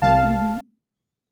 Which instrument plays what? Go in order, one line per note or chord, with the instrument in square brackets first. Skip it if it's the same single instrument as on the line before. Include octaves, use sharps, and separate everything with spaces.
[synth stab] C2 C3 G3 A#3 F5 A5